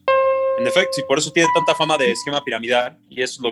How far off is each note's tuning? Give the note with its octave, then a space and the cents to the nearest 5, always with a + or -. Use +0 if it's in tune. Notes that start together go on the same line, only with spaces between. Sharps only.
C5 +30
B5 -5